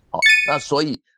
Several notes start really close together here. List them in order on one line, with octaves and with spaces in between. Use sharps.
C#7 A6 D#7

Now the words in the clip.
好，那所以